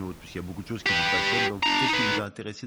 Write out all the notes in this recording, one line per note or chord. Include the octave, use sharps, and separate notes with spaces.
G4 B4
D4 A#5
D#4 B4